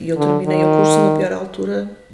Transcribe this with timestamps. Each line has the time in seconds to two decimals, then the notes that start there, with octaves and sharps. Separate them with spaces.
0.16 D3
0.45 D#3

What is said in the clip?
E eu terminei o curso na pior altura